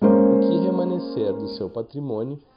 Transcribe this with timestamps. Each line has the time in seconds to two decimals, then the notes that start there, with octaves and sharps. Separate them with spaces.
0.01 G#3 A#3 C#4 C5